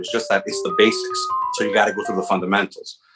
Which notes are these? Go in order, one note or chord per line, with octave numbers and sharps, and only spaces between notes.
D5
G4
D#6
F#4
D#6
C6
B5
B4
G6
F5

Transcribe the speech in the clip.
It's just that it's the basics. So you got to go through the fundamentals.